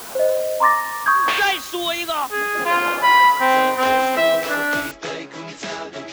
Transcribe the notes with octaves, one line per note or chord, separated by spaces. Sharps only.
C5 D#5
A#5 C6 D6 A6 A#6
C#6 D#6 G6 G#6
G#4
F4
B5
C4
C4
E5
D4